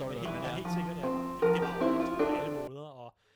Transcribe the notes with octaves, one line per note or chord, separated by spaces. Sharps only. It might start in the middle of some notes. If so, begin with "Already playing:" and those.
Already playing: G3
E3
F3
C4
F3 A#4
G4
C4 E4
F4
D4 A4